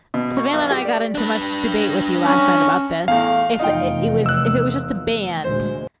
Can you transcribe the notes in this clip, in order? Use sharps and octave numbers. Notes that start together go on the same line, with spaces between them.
B2
C#6
B1
G4
D5
D4 B4
C#4
E2 A2 F5
F1 E2 D#4 F4 G5
E6 F#6
D2 A#2 G#3 C5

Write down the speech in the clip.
Savannah and I got into much debate with you last night about this. If it, was if it was just a band,